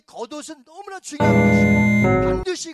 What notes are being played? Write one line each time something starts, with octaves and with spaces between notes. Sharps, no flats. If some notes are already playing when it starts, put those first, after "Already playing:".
E2 G2 A#2 G#3 D4 C7
G#1 F#3